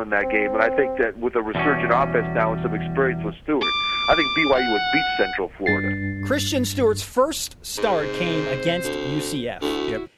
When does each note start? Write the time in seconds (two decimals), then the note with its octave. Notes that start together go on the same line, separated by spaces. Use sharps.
0.23 C4
1.55 E2 B2 G3 C#4
3.61 D6
4.56 F#5
5.66 G2 A6 C7
7.78 G#2 C3 C5
8.84 D2
9.62 D2 E4 F#4